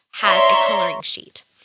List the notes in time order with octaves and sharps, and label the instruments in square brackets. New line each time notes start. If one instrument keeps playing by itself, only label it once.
[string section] C#5 D5 E5 A#5 C6 C#6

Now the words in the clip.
has a coloring sheet.